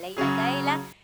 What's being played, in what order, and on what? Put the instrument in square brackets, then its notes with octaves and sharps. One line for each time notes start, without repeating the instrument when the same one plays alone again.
[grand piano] C#3 F#3 C#4 G#4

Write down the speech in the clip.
ley Micaela,